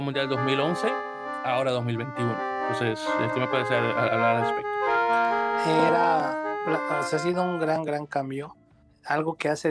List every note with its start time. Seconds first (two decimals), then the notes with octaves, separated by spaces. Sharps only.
0.13 D4
0.36 G#4 D5
0.58 C4
0.81 G#4
1.03 C4
1.25 D4
1.49 D4
1.71 D4
1.93 D4
2.15 C4 D5
2.38 G4
2.61 D#4
2.83 D#4
3.05 D4 C5
3.29 D4
3.50 G#4
3.73 D4
3.96 F4
4.18 A#3
4.40 G#4
4.63 G#4
4.82 C5
4.86 F4 A#4
5.09 A#3
5.30 G#4
5.53 A#3
5.76 C4
5.98 C4
6.21 D#4
6.44 G#4
6.66 D4 C5
6.89 F4
7.11 F4
7.33 F4